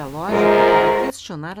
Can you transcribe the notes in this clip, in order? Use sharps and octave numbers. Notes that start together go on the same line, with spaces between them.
F#2 G#3 F4 A#4 C5